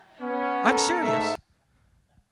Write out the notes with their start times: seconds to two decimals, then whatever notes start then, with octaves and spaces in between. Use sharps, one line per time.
0.19 B3 C#4
0.64 A4 A#4
1.00 G#2 A3 E5